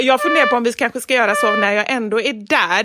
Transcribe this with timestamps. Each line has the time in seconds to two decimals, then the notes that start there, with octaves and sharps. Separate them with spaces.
0.20 D5
1.32 D5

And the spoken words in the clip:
Jag funderar på om vi kanske ska göra så när jag ändå är där.